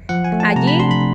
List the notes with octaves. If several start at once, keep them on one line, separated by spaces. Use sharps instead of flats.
F3 F#5
G#5
A3
A5
C3 A#5
B5
D4 C6
B5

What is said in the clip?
Allí